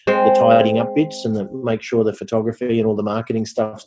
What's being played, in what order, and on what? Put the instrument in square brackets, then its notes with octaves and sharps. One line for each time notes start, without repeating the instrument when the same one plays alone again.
[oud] G#3 C4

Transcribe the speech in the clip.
the tidying up bits and the, make sure the photography and all the marketing stuff's